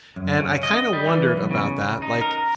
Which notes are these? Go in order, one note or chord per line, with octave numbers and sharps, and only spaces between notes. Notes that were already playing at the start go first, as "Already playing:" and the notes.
F#2
C#3
D#5
G3
E3
B1
C#3
D#4
A#4